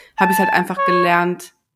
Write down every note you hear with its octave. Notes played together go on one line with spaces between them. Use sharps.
A5
C#5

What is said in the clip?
habe ich halt einfach gelernt,